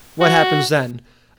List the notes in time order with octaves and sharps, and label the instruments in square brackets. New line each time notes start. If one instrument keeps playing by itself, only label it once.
[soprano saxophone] F#4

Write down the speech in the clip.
What happens then?